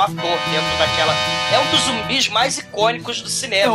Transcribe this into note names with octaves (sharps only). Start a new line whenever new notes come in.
D#4 C5 D#5 F#5 A5